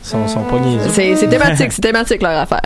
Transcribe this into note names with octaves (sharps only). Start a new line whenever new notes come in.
A3
B3
G#3
D#4